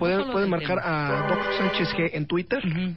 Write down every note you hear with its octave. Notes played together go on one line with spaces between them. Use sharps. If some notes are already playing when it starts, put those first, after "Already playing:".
G#3 G4 B4 D5 C6 F#6